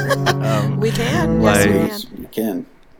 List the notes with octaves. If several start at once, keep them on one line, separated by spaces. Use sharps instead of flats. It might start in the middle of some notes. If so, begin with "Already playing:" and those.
Already playing: C#3 F#3
B1 A2 E3 A3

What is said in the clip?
um, We can, yes, we can. Please, you can.